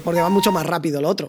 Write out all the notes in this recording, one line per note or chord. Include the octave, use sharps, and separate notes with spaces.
A#5